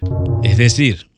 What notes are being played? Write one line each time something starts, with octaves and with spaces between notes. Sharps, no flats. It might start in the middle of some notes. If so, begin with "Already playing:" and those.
F#2
B2
F#2
A#2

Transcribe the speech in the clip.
Es decir,